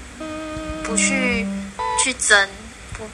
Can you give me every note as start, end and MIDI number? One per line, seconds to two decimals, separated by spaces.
0.20 1.27 63
0.87 1.72 55
1.79 2.03 69
1.79 2.03 71
1.79 2.03 83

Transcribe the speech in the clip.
不去去争。